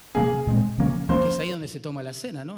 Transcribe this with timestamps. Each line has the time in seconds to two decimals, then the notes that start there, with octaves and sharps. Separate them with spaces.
0.15 C3 F#3 A#3 C#4 G#4
0.47 A#2 G#3 C4
0.78 C#3 F3 A#3 C#4
1.09 F3 A#3 C#4 C5